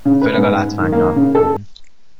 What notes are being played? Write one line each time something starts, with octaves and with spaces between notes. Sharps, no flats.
C#3
B4
G#2
D#3
A#3
C#3
A4